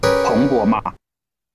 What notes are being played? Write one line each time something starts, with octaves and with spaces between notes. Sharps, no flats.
C#4 G4 G#4 A#4 B4 C#5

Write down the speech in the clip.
蓬勃嘛。